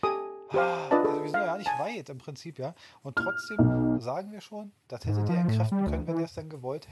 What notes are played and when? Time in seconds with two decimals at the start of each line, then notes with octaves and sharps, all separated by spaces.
0.03 G4 A4 G#5 D#6
0.54 G4 C5 F5
0.91 D4 F4 B4 D5 D#5 A5
1.03 G#4 A4
1.34 F5
1.66 G#5 A5
3.17 F6
3.59 B1
5.09 G#2
5.29 F3
5.48 A2
5.72 G3
5.87 D2
6.08 E3